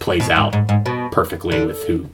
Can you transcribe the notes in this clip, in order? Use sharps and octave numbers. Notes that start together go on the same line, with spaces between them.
B2
G#2
G#2
G#2
B2
D3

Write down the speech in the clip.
plays out perfectly with who